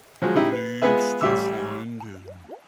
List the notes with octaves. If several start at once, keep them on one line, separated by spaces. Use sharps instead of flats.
F3 F#3 G#3
C#3 D#4 E4 G4
B4
G#3 B3 F4 G#4 B4 E5
A1 G3 G4 E5 D6 E6